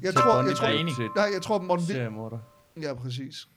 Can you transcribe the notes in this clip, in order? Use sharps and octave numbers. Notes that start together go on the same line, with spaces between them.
D5 C6 E6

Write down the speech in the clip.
Jeg tror- jeg tror- enig. til Nej, jeg tror, Morten, seriemorder. Ja, præcis.